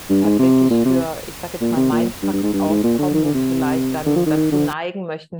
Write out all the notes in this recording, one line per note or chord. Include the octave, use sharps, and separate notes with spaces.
G2
G#2
C3
A#2
C3
A#2
C3
A#2
G2
G2
G#2
G2
G#2
A#2
D3
D#3
D3
C3
D3
F3
D#3
D#3
D3